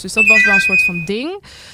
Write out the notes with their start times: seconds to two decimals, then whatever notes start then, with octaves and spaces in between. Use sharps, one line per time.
0.17 E7
0.26 D#7
0.35 B6
0.44 G6
0.53 D#7